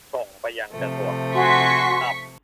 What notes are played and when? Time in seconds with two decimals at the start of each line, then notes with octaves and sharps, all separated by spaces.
0.72 C3 F3 A3
1.35 F#4 G#5 C6 C#6 B6